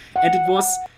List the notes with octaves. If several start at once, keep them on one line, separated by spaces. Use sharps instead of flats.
F#5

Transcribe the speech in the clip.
and it was